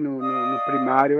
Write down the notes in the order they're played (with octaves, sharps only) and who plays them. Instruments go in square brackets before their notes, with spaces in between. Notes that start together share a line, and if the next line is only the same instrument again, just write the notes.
[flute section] D5 D#5 F5 D#6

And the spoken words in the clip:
no, no, no primário,